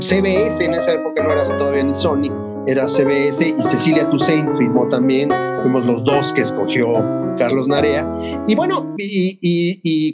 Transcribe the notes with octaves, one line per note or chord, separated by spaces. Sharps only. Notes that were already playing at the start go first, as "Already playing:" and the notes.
Already playing: F#3
E2
D#3 D#5
C4 E5
D#5
D#4
F#2 D#5
C#5
C5
G#3 C#5
F#2
G#2
G#3
C#4
C#3 A4
C5
A4
C4
D#4
E4
D#3 F#4
C#4 E4
D#3 F#4
C#3 A4
A3
C4
C3 F#4
A3
C3
G#4
D#3 F#4
C4
D#4
C3 E4
F#3
A3
F#4
E2 E4
G#3
C#4
D#3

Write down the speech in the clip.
CBS, en esa época no eras todavía ni Sony, era CBS y Cecilia Toussaint firmó también, fuimos los dos que escogió Carlos Narea. Y bueno, y,